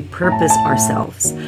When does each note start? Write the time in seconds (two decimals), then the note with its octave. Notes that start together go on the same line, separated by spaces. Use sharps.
0.23 A2 A#5
0.32 A5
0.41 G#5
0.50 A5
0.70 A2 A5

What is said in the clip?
purpose ourselves.